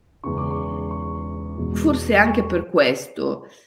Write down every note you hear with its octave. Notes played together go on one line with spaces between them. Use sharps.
E1 E2 C#3 C#6
D6
C#6
C#6
E1 E2 B2 G#3
C#6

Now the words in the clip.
Forse anche per questo